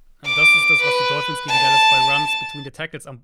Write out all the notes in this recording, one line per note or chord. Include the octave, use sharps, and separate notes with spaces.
D6
B4
A5